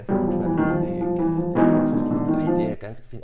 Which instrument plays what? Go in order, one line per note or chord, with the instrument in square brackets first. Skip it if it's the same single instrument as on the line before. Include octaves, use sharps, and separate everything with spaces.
[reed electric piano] E2 B2 G3 [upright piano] F#3
[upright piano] F3
E3
D#3
F3
F3
F3
E3
F3
[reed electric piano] B2 G#3 B3 D#4 [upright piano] E3
[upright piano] D#3
D3
D3
D#3
F3